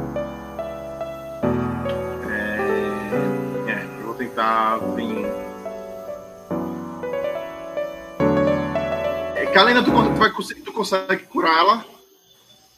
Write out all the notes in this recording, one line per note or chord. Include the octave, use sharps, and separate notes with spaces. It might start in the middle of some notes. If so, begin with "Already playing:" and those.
Already playing: C#2 C#3 E3 B3
D5
E5
E5
E2 B2 A3 D5
C#5
G4
A4
C#3 G3 B3 B4
B4
D5
G2 F#3 B3 D4 C#5
A4
B4
C#5
E5
D5
F#2 E3 B3 D5
B4
C#5
D5
E5
D5
E2 D3 F#3 A3 D4 C#5
C#5
D5
E5
E5
D5
D5
C#5
D2 C#3 E3 B3 D4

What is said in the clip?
É, é, eu vou tentar vir. É, Kalina, tu, tu vai conseguir, tu consegue curar ela?